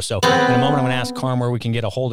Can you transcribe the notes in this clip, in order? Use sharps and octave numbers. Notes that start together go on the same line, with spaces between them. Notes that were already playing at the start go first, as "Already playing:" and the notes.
B3 C4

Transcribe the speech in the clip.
So, in a moment, I'm going to ask Carm where we can get a hold